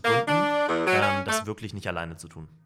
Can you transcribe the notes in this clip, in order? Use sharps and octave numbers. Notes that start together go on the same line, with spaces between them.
A#3
D4
E2
F#3
C#4
A3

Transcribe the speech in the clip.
gründen, ähm, das wirklich nicht alleine zu tun.